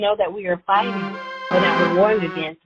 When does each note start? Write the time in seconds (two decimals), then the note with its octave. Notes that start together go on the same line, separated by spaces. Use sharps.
0.75 G3 F4
1.14 C5
1.51 E3 G#3 B3 C4 G4 C5
2.01 F#3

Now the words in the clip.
know, that we are fighting or that we're warring against,